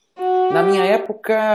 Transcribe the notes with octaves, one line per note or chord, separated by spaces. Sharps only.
F#4
G4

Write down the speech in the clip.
Na minha época